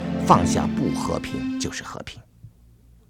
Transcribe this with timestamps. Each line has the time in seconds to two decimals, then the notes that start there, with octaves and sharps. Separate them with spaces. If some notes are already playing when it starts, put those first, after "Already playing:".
Already playing: E2 D3 F3 A3 C4
0.32 A4
0.77 C4 C5
1.23 C4 C5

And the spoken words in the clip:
放下不和平就是和平。